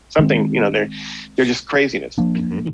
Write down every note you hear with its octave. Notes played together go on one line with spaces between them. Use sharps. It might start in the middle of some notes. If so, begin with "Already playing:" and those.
D#3 G#3 C4
F3 A#3 D4